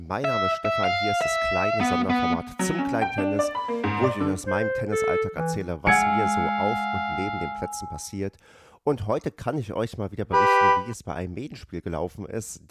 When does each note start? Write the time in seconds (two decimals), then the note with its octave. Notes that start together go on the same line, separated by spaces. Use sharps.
0.24 E5
0.65 E5
0.84 F5
1.21 E5
1.80 B3
2.10 B3
2.59 F#3
2.78 C#4
3.02 G5
3.18 D4
3.39 D5
3.55 B5
3.68 A#3
3.84 G#2
4.04 D5
4.20 D3
4.47 C5
4.92 A4
5.35 E3
5.87 G#3 F5 F#5 G#5 E6 G#6 C#7
10.34 G4 B4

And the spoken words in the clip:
Mein Name ist Stefan. Hier ist das kleine Sonderformat zum kleinen Tennis, wo ich euch aus meinem Tennisalltag erzähle, was mir so auf und neben den Plätzen passiert. Und heute kann ich euch mal wieder berichten, wie es bei einem Medenspiel gelaufen ist,